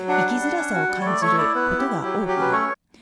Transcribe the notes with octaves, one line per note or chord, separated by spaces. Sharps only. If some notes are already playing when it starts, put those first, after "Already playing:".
Already playing: F#3
D4 F#5
G3
D4
C#4
F#4
G3
C#5
A3 D5
A3 C#5
E4 D5
B3 B4
E4
G4
E4
F#3 G4
F#3
G4
C#4
B4
A3 C#5